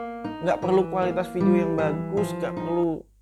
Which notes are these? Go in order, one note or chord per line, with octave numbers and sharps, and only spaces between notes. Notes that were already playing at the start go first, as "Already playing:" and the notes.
Already playing: A#3
D#4
E3
A#3
G3
E3
F3
D#4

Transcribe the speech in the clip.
Nggak perlu kualitas video yang bagus nggak perlu